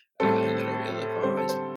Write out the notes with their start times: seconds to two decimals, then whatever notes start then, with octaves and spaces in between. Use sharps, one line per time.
0.20 A2 G3 C4 A4
1.23 D3 G3 C4 C5
1.37 A4
1.49 C5